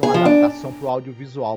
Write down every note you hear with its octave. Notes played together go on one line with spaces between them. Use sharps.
G#4
F3
D4